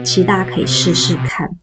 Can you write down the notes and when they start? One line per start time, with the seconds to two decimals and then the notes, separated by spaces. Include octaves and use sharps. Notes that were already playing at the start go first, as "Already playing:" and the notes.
Already playing: B2
0.62 C3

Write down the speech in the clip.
其实大家可以试试看。